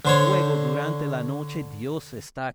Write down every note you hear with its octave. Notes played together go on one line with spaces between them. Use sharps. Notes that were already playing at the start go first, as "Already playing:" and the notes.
D3 C5 C#5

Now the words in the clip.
fuego durante la noche. Dios está